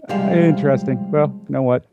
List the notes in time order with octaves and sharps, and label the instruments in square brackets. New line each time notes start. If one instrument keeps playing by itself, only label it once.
[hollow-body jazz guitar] C3 F3 F5 [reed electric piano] G3 G#3